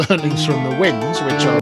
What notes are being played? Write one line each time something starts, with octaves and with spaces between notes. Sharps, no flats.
D#3
F4
A3
G5
E4
A4
F#4
D3
C4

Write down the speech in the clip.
learnings from the wins which are